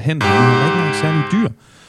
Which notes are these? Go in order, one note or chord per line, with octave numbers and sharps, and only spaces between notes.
G#2 G4